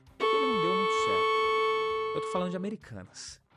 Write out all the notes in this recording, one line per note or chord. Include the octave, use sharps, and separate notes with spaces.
A4 C#6